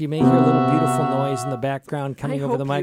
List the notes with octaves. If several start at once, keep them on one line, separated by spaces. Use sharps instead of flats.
C3 B3 C4 F#4 E5